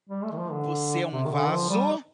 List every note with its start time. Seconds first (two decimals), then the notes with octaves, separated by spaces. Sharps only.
0.09 G3
0.23 A3
0.32 D#3
0.38 F3
0.52 D3
1.12 C3
1.25 D#3
1.30 D3
1.50 F3
1.69 G3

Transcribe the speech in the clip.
você é um vaso.